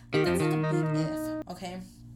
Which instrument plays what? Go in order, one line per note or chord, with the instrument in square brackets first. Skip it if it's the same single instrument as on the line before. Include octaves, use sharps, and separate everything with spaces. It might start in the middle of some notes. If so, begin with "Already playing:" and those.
[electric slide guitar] D#3 [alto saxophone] G4
[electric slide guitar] F2 F3 [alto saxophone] F4
[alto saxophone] G4
[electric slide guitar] D#3 [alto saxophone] F4
[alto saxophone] D#4
F4
D#4